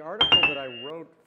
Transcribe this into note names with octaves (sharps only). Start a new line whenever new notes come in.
G7
F7
E7